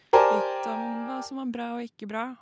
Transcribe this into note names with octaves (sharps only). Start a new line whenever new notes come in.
G4 A#4 C5 D5 G#5 A5